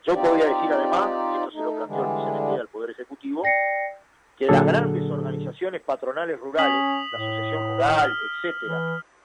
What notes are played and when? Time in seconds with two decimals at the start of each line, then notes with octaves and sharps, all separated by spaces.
0.13 C4 D#4 F4 G4 D5
1.53 A3 D#4
1.87 D3 E3 G3 G#3 D4
3.43 D5 G5 A#6 C7 C#7
4.49 A#2 D3 F#3 D4 G#4 A4
6.59 C#4 D#6 B6 F#7
7.14 A2
7.93 F6
8.67 E3